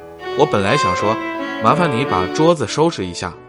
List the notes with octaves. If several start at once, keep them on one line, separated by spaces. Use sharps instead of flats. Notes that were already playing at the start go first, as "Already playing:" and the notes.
F#4
C5
E4
C#4
D3
F#4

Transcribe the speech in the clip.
我本来想说：“麻烦你把桌子收拾一下。”